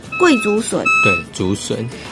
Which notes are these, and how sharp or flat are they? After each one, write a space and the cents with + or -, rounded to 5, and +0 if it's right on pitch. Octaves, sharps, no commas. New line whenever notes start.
E6 -25
E6 -20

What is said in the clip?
贵竹笋。对竹笋，